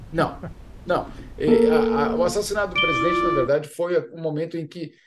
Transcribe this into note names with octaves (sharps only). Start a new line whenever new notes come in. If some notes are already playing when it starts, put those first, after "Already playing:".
A#3 A4
D5 D7 G7
E4 F4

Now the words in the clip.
Não, não. A, a, o assassinato do presidente, na verdade, foi o momento em que